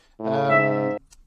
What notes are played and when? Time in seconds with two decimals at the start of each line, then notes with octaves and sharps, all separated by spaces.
0.20 A2
0.49 G#2 E5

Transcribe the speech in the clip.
Euh,